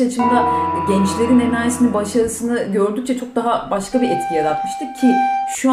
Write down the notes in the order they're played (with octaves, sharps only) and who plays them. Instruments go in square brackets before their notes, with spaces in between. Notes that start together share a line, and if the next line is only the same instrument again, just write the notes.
[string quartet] F2 D#3 E3 [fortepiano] A#4 F#5 [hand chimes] B5
[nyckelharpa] G5
G5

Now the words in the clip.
açımda gençlerin enerjisini, başarısını gördükçe çok daha başka bir etki yaratmıştı ki şu